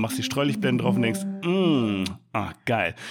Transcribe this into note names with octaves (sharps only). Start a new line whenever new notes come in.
C4
A3
G3
E3
G3
G3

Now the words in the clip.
machst du die Streulichtblenden drauf und denkst, mm, ah, geil.